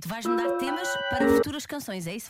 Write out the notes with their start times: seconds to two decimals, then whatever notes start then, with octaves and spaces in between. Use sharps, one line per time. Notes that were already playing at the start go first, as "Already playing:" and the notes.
0.25 F4 E6
0.45 C#5
0.67 G5 B5 F#6
1.20 A#3 C#4 G#4 A#4 A#5